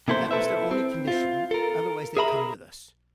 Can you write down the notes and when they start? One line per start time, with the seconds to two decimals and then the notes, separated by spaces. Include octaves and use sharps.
0.08 C3 A#3 E4 A4 C5
0.31 E4 A4 B4 E5
0.71 C4
1.08 F4
1.51 A4 A#4
2.17 G#4 A#4 E5 A#5 B5